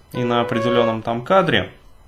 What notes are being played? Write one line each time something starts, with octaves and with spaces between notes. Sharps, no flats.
B4
C#5